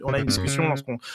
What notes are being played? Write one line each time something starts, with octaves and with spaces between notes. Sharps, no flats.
C3
A2
G2
F#2
C#3